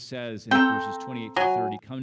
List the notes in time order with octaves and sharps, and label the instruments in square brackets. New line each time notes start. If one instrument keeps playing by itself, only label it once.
[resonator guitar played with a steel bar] C4 A4 A#5 [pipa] G5
[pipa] F#3 [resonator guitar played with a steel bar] G#5